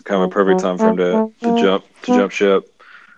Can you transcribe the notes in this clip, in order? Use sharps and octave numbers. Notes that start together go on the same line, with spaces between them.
F#3
F#3
A3
A3
A#3
B3